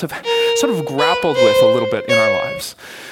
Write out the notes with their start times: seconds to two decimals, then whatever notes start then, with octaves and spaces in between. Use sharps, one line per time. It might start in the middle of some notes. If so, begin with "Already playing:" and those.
0.24 A#4
0.98 B4
1.36 C5
2.09 C#5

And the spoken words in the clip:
have sort of grappled with a little bit in our lives.